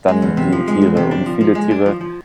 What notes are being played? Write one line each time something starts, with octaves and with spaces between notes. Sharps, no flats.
G#3
E2
C3
F3
G#3
E2
C3
D4
F3
F3
G#3
D4
F3
F3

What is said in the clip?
dann die Tiere. Und viele Tiere,